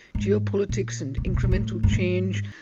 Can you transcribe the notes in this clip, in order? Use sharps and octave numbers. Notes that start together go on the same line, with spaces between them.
G#2
A#2
C#3
C3
B2
A#2
A2
G2
G#2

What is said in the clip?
geopolitics and incremental change.